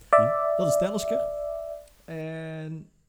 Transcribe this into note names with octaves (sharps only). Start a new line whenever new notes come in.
D5 E5